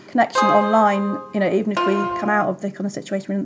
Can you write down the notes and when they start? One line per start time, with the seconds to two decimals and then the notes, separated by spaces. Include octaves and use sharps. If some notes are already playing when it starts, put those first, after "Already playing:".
0.35 G#4 C5
1.77 F4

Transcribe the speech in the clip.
connection online. You know, even if we come out of the kind of situation we're in at